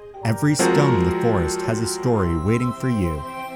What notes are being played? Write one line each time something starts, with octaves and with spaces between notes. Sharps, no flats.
F3 G#3 C4 F#4 A#4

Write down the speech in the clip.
every stone in the forest has a story waiting for you.